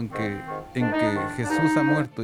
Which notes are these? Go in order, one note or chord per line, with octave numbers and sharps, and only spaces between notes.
G#2 D#3 C4
G#2 D#3
G#2 D#3 D4
D#4
D4
G#2 D#3
D4
G2 D3 F3 D#4
D3 F3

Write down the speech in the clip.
en que en que Jesús ha muerto